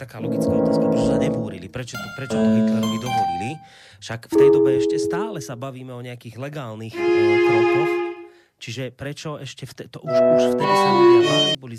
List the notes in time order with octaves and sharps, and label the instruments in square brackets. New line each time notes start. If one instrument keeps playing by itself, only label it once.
[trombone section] D#3 E3 A3 A#3 C4 C#4
[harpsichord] F5
A2
C6
G5
[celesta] E4 G#4
[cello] F4 G#4
[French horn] B2 [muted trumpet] E5
[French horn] G3 [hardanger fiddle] F#4 [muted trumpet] B5
[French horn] F4
[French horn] D3 [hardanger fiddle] D#5